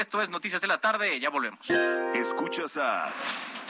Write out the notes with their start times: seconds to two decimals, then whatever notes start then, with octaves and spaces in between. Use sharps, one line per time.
1.70 C4 F4 G4 A#4 D#5 G6 G#6 A#6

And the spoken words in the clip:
Esto es Noticias de la Tarde. Ya volvemos. Escuchas a